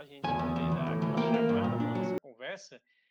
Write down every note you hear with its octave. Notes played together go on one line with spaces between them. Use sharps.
E2 G#5
E2
E2
E3
A2
E3
A#3 G5
A#3
G2
A#2
D4
F#3